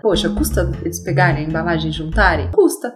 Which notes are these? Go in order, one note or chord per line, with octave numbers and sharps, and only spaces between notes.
G#3
D2
C2
F2
C#3
D4
D2
E4
A1
F2